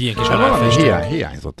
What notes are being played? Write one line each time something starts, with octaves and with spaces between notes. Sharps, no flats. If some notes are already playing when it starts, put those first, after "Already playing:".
A#1 A#3 A4 A#4 D#5 C#6
D5